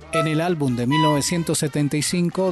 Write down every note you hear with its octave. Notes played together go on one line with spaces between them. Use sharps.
E5
B5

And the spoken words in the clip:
en el álbum de 1975